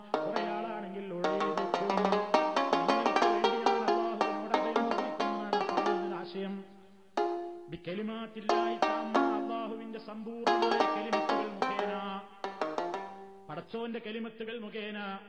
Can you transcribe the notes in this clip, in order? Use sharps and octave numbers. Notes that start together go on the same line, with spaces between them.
D#3
F3
D#3
D#3
F3
F3
G3
G#3
G3
G#3
D#4 G4
C#4 F4
C#4 F4
C#4 F4
D#4 G4
G4
F4 G#4
G4 A#4
G4 A#4
F4 G#4
D#4 G4
C4 D#4
A#3 C#4
F4
C4 D#4
C#4 F4
G#4
G4
F4
D#4 G4
F4 G#4
F4 G#4
F4 G#4
D#4 G4
C#4 F4
F4 G#4
A#4
G#4
D#4 G4
D#4 G4
C#4 F4
C4
G#3
G3
D#3
F3
G3